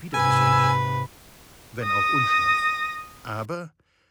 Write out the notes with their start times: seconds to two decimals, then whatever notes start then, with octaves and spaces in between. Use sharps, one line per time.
0.14 G#2 C3 B4 G#5 E6
1.84 D#6 A#6